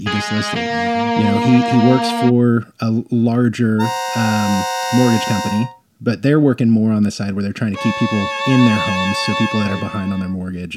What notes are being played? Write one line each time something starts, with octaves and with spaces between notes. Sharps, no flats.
G#3 G#4
A#3
C5 F#5 A#5
C#5 A5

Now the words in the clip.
you just listed. You know, he he works for a larger um, mortgage company. But they're working more on the side where they're trying to keep people in their homes, so people that are behind on their mortgage